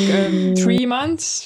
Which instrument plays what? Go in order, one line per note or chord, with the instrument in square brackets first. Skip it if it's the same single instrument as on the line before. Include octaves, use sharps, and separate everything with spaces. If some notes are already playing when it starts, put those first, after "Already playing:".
Already playing: [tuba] G3
F#3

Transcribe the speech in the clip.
Uh, three months?